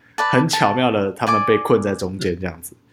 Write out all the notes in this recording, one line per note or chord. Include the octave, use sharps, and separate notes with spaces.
B4 D5 A5
A5
D5 G#5 D6